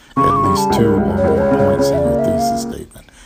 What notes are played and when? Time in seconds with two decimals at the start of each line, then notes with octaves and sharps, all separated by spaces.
0.17 C#3 C#6
0.30 D6
0.36 C#6
0.43 G3
0.57 A5
0.70 C#2
0.77 A#4
0.97 C#2
1.17 C#5
1.24 C#2 A#4
1.38 C#5
1.51 C#3
1.58 C#5
1.78 C#3 C#5
1.94 E5
1.98 D5
2.05 A#3
2.19 E5
2.32 A#3
2.38 F5